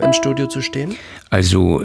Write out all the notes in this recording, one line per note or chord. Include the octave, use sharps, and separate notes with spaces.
E4